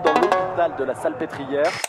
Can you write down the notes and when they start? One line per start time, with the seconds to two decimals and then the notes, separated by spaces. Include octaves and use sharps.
0.07 C#4
0.16 B3
0.23 G#3
0.32 F#3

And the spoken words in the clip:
dans l'hôpital de la Salpêtrière.